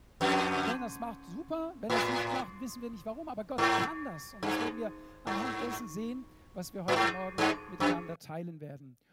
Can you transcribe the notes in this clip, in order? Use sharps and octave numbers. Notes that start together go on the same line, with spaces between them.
F2
A2
G#2
G2
G#2
A2
G#2
G2
F#2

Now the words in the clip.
Wenn er es macht, super. Wenn er es nicht macht, wissen wir nicht warum. Aber Gott kann das. Und das werden wir anhand dessen sehen, was wir heute Morgen miteinander teilen werden.